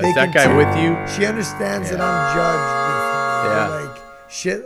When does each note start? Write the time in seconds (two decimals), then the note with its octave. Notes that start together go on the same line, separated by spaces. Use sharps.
0.04 A5
0.44 G1
2.00 A#3 G#4 C#5 F5 F6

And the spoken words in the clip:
they is that guy ta- with you? she understands that I'm judged differently Yeah. like shit